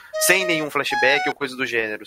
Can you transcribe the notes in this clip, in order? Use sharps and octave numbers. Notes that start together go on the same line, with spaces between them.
D#5
D#5
G#5
F#5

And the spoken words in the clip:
sem nenhum flashback ou coisa do gênero.